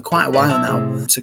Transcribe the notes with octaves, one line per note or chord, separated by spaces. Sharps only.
F#3 A4
A2 G3 D#4 B4 D5
B1 C4 E4 E5 A5
A2 C3 G#4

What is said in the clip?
quite a while now. So